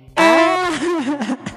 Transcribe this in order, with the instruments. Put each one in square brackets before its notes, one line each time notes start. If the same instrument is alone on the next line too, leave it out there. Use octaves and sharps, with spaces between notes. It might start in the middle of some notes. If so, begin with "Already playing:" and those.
[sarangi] E4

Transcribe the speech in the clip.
Ah.